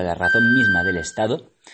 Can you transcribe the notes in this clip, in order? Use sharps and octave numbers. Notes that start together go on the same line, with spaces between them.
G6